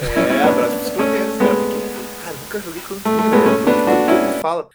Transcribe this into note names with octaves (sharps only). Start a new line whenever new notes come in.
C#4 E4
C#4 E4
B3 D4
A3 C#4
G#3 B3
A3
A3
G#3 B3
A3 C#4
B3 D4
D4 F#4
C#4 E4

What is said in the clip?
É, abraço pros croneiros, cara, porque eu cara, nunca joguei Chrono Trigger, velho. É um jogo que todo, todo mundo fala.